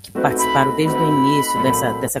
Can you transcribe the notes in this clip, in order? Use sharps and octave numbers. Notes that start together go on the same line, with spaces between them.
A3 C4 D#4 F#4 B4
B5
A3 C4 D#4 F#4 B4 B5
A#2 F#3 A3 C4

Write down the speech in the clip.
que, participaram desde o início dessa, dessa